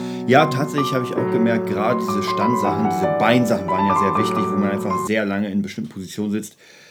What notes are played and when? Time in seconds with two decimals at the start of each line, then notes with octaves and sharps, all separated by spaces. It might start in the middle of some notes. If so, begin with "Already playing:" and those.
Already playing: B2 F#3
0.41 C6
0.78 D6
1.16 A2 F#3
1.90 C6
2.08 D6
2.28 C6
2.41 B5
2.53 C6
2.65 G2 E3 G3 F#5
2.85 F#5
3.03 D5
3.68 B5
3.78 A5
3.90 D6
3.96 C6
4.15 A2 F#3 D6
4.36 D6
4.90 C6